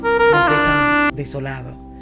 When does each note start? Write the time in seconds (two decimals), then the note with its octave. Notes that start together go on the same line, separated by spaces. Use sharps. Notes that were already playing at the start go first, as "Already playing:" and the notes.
0.04 A#4
0.19 A#4
0.33 F4
0.47 D4